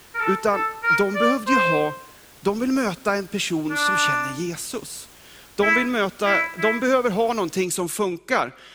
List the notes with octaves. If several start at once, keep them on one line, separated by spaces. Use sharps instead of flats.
A#4
A4
A4
A#4
D5
C5
D4
E4
E4
E4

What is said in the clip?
Utan de behövde ju ha, de vill möta en person som känner Jesus. De, vill möta, de behöver ha någonting som funkar.